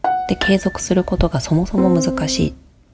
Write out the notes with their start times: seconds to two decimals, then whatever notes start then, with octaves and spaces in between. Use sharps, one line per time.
0.04 F#5
0.41 A6
1.78 C4